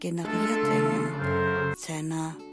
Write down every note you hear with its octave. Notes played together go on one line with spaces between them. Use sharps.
G#3 A3 D4 F4 A4
C#3
F#2 A4 A#4 C5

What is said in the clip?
generiert, wenn man seiner